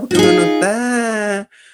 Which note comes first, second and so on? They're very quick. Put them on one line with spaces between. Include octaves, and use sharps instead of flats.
F#4 D#4 G#4 F4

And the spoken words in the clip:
porque uno no está